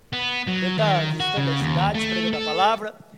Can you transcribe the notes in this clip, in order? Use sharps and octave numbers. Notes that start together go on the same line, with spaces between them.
B3
F#3
D#3
F#4
C#3
D#2
A3
A4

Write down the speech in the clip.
Ele está visitando as cidades, pregando a palavra